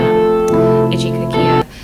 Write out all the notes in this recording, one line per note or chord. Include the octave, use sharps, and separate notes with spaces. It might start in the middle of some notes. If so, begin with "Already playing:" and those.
Already playing: F3 A3 C4 A4
C3 F3 A3 E4
C3 F3 B3 D4 F4 A4